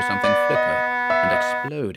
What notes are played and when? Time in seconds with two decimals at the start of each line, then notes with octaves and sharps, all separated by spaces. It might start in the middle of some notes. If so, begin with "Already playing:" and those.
Already playing: B3
0.24 D5
0.55 D#5
1.10 E5
1.33 D#5